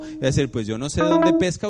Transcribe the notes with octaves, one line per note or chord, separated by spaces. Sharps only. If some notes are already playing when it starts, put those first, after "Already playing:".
Already playing: D#4
D#4
E4
E4